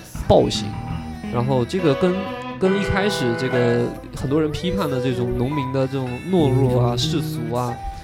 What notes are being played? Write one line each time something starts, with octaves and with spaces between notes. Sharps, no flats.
G1
G3
G#2
D#1
D#2
G#3
B3 C#5
E3 G#3 G4
C#5 E5 G5
D3
B4
F#3
B5
E7
B1
B1
D#3
G5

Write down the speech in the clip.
暴行，然后这个跟跟一开始这个很多人批判的这种农民的这种懦弱啊、世俗啊，